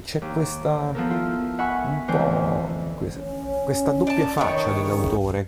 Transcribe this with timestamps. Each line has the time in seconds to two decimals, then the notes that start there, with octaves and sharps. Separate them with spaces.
0.22 D#2
0.95 F3 B3 A4 A#4
1.09 E4 F4
1.58 E5 F#5 G#5 B5 C#6
2.08 F2 A2 D3 E3 C5 G#5
3.16 C#4
4.07 D5 A5
4.38 D#3 B3 C#5
4.81 C#3